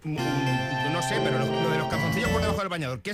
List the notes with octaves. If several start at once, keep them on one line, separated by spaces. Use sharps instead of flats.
C3 A#3 F4 G5 A5
C5
D#2 A2 C5
G4 G5 A#5
A2 E3 A#3 C#5 B5 B6
B1 F2 A#3 D4 A4 A5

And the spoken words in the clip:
un- un- no sé, pero lo, lo de los calzoncillos por debajo del bañador, ¿qué